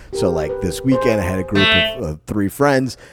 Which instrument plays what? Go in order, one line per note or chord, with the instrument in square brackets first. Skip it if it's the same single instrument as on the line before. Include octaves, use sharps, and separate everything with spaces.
[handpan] G4 A#4
B4
G#4 C5
[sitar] A3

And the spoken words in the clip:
So, like this weekend, I had a group of uh, three friends,